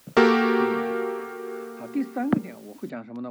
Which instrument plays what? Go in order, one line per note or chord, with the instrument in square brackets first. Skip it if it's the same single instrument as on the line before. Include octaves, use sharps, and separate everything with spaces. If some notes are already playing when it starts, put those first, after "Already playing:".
[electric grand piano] A#3 F#4 G4 A4 A#4